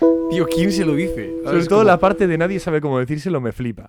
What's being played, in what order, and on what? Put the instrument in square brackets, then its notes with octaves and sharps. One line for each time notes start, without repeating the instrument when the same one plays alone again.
[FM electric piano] E4 B4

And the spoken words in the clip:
tío, ¿quién se lo dice? Sobre todo Como- la parte de nadie sabe cómo decírselo me flipa.